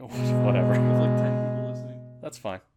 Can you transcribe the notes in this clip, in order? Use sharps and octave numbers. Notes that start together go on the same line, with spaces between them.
B2 G#3